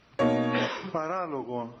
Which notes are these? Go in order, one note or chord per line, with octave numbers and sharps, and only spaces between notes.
B2 A#3 D#4 C#5